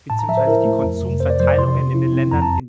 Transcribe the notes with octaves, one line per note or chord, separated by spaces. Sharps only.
A2 A5
A#5
F3 E5
C5
E4 A#4
A3
F2
C3
F2 C5
D5
F3 C5
D5
C3 C6
F3
E4
C4
F2 A#5
A5